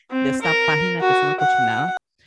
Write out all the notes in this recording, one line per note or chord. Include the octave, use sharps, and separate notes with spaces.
C4
A#4
F#4
F#5